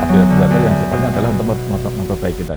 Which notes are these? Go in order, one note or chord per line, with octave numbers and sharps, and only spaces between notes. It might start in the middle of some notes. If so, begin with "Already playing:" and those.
Already playing: E2 B3
F#3
D3
E2
E2
B2
E2